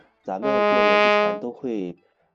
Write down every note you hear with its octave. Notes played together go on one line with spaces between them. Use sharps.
G#3